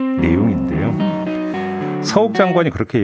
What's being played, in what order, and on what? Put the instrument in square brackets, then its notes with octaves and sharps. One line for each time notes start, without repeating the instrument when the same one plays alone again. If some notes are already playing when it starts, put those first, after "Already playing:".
Already playing: [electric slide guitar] C4
F#3
F#2
D#3 F#3
F#2 D#4
F#3 D#4
G2 F#4
D3 F#3
A2
F#3 F#4